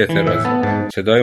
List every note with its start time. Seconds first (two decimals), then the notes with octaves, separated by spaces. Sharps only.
0.09 E3
0.27 A2 E5
0.45 B3 A5
0.63 G#2 A5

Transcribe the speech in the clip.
اعتراضی صدای